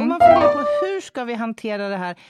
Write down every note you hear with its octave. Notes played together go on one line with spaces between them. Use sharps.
F5
E5
G5
C#6
D5